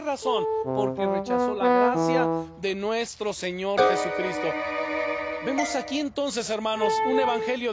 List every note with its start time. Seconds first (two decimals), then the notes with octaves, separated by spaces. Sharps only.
0.24 A4
0.65 C3
0.98 G3
1.28 B3
1.62 B3
1.95 E3
3.78 D#4 G#4 B4 C5 D5 F#5 D6
5.58 F5 B6
6.76 A4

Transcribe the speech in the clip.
razón? Porque rechazó la gracia de nuestro Señor Jesucristo. Vemos aquí entonces, hermanos, un evangelio